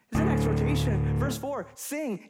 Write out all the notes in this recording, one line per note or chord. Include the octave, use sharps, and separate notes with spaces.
D2 A2